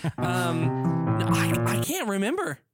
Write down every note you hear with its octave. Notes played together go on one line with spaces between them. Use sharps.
B2
C3
E3
A2
E3
A#2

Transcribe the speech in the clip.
Um, no, I, I can't remember.